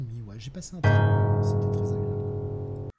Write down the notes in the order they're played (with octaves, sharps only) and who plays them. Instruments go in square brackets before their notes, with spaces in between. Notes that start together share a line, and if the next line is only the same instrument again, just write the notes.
[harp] F#1 G#2 A#3 G#5 G6 B6